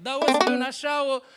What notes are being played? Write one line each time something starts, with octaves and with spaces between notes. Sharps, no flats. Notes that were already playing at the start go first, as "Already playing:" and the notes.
E4
C4
D4
F#4
B3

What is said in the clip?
Dar o zghiun așa, o,